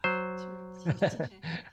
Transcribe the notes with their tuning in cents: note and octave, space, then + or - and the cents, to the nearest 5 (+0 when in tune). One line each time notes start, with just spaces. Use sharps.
F#3 +0 C5 +0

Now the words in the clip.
就是今天，